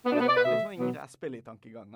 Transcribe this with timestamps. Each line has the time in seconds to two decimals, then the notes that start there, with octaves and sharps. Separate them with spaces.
0.05 B3
0.12 B2 D4
0.14 A3
0.20 B3
0.28 D5
0.37 B4
0.45 B2 A3 E5
0.78 B2 F#3 B3